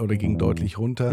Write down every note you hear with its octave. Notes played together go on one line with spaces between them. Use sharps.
G#2
E2
E2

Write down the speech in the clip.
oder gingen deutlich runter.